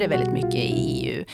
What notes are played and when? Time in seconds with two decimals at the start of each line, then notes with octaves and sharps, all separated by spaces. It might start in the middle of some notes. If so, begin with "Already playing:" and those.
Already playing: C2 G3 G4 G#4
0.14 B2 F#4
0.36 C2
0.43 F4
0.57 B2
0.72 E4
0.78 C2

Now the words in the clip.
det väldigt mycket i EU.